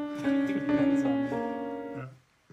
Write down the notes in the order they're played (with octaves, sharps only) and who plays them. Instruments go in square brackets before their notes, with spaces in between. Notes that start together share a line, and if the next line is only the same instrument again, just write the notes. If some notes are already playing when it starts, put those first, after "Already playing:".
Already playing: [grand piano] D4
C#4
D4
C#4
C#4
A#3